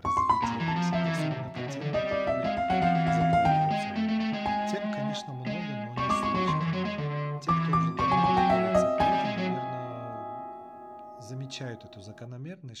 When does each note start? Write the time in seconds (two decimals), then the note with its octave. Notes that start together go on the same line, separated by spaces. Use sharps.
0.05 C#6
0.17 C6
0.29 B5
0.42 A#2 A#5
0.60 E3
0.68 A5
0.76 F3
0.93 F3 E5
1.06 E3
1.18 D#3
1.31 C3
1.56 B2
1.68 C#3
1.81 D3
1.93 G3 D#5
2.11 D5
2.27 E5
2.44 G#3 F5
2.57 F5
2.70 F#3 F#5
2.82 F3 F5
2.95 E3
3.07 F5
3.20 F5
3.33 F5
3.45 D#3 G5
3.71 G#3
3.96 A3
4.08 A3
4.20 A3
4.33 G#3
4.46 G#5
5.47 G#3
5.97 G3 C#6
6.09 G#3 D6
6.23 G#3 C#6
6.35 F#3 C#6
6.47 D#3 C6
6.60 E3
6.73 F#3
6.85 G#3
6.98 D3
7.49 E3 D6
7.73 D6
7.99 G3 C#6
8.08 F#3 G#5
8.17 F3
8.24 F#3 G#5
8.37 G5
8.50 E5
8.75 D#5
9.00 G3 G#5
9.13 G3
9.25 G#3
9.38 F#3